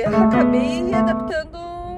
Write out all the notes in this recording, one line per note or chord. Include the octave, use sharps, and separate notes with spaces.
G#3
A3
B3
A3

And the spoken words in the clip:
acabei adaptando